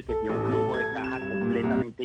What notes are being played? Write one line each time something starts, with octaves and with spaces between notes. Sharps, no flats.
A4
A1
A4
G#6
C3
E7
G2
A#2
C2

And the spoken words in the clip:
y que tiene un flujo de caja completamente